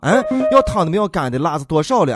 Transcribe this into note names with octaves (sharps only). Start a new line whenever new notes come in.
C#5
D#5
C4
D#5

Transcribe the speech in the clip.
嗯，要汤的没要干的，辣子多少了？